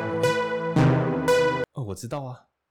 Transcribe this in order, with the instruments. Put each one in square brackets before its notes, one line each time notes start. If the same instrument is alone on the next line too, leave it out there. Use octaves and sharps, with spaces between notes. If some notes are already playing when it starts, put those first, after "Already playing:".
Already playing: [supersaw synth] A2 E3 B4
B4
E2 C3 D#3
B4